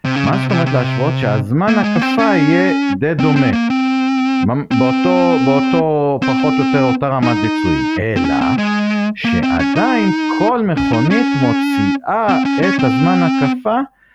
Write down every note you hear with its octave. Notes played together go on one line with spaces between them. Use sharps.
C3
C#3
C3
C3
C3
A#3
G#3
A#3
C4
C#4
C4
C4
A#3
C4
C4
C4
D#4
C4
C#4
C4
G#3
A#3
C4
C#4
D#4
C#4
D#4
C#4
C4
C#4
C#4
C4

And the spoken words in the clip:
מה זאת אומרת להשוות? שהזמן הקפה יהיה די דומה. באותו, באותו פחות או יותר אותה רמת ביצועים. אלא שעדיין כל מכונית מוציאה את הזמן הקפה